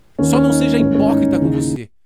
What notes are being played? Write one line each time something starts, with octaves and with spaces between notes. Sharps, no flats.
D#2 D#3 C#4
C#4
D#4
A1 G#2 D#3 C#4
C#4
D#4
D#2 C#3 E3